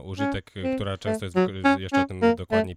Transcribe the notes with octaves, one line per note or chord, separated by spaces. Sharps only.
C#4
C4
A3
F#3
C#4
C#4
A#3
A3